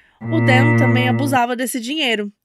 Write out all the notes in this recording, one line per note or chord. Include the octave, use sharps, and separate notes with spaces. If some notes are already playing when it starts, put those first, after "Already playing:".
A#2